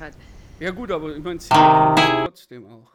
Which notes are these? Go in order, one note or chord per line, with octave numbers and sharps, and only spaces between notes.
C3 D#3
E4 G#4